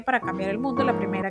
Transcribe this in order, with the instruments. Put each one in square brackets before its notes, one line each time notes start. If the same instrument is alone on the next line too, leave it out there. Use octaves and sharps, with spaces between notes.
[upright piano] F2 C3 E3 A#3 C#6
G#2 F3 A#3 C#4 C#6